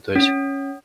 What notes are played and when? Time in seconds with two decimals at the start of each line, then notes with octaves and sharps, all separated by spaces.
0.16 C#4